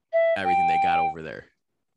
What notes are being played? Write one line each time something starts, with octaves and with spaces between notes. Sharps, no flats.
E5
G5